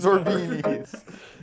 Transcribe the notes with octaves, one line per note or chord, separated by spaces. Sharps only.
D#2 D#3 G#3 C4
D#3 G#3 C4 D#4